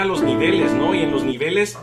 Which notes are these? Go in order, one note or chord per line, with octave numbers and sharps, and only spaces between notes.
D4
A2 E4
E3
A2 D4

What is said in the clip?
a los niveles, ¿no? Y en los niveles